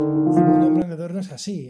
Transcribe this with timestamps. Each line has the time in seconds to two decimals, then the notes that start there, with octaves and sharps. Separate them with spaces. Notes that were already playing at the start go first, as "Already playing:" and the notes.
Already playing: D3 D#3
0.16 D#3
0.26 F3
0.36 F3
0.47 D#3